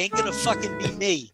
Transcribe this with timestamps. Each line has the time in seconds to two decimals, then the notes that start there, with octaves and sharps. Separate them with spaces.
0.12 D2 C#3 G#3 A4
0.29 B4
0.46 G#2 F#3 A3 E4
0.82 D3 G#3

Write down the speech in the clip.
Ain't gonna fucking be me.